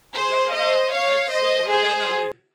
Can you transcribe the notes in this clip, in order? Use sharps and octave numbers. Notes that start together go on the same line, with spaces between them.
G#4 C5
C5 D#5
C#5 F5
C5 D#5
G#4 C5